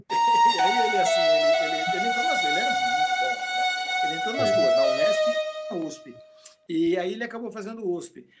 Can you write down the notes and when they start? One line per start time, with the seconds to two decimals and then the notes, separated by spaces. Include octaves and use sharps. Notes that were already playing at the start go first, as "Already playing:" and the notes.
0.11 A#5
0.59 F#5
1.06 E5
1.53 F#5
3.42 F#5
3.89 F#5
4.37 E5
4.83 D#5